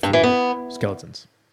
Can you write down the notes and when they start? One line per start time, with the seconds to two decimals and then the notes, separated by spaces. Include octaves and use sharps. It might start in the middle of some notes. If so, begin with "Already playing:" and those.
0.03 G2
0.13 E3
0.23 B3